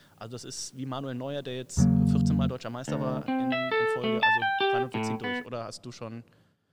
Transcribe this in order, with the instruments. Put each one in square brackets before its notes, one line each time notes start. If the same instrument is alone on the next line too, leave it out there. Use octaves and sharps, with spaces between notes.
[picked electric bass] E2 C#3 F#3 A#3
[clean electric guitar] D2
C4
E5
A4
A3
A5
G5
G4
A2
B3